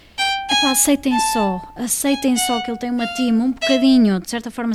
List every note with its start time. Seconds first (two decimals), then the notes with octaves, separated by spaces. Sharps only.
0.18 G5
0.49 G#5
1.11 A5
2.05 G#5
2.36 F#5
2.99 F5
3.62 E5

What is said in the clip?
Epá, aceitem só, aceitem só que ele tem uma team um bocadinho, de certa forma,